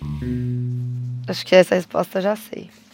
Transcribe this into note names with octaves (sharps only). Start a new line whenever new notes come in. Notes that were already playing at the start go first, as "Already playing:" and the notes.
D2
B2